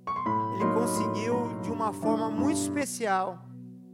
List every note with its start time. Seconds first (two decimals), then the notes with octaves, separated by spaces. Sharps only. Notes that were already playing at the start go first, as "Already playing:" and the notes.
0.07 C#6
0.16 C6
0.26 A2 B5
0.60 F#3 A#3 D#4 C6
0.96 A2 C6
1.32 F#3 A#3 D#4 A#5
1.67 G2
2.02 E3 A3 D4
2.37 G2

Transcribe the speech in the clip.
ele conseguiu, de uma forma muito especial,